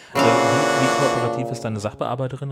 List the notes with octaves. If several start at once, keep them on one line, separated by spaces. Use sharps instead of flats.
A#2 C#3 E3 C4 D4 F#4 F5